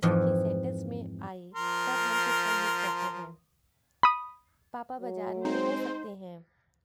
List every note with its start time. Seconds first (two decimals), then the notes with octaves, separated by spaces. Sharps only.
0.02 F2 G#2 E3 F3
1.54 F3 A#4 C6
4.03 B5 D#6
5.00 F#3
5.45 G#3 C4 D#4 C5